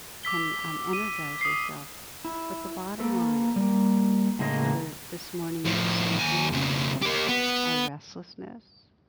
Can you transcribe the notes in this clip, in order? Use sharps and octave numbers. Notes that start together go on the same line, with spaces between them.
D6 E6 B6 G7
D#7
D#6 C7
E4
A#3 A4 B4
G3 A#3
A2 C#3 G#3 A#3 D#5
A2 F3
D#2 G#5
F2 C#3
A#3 G4
B3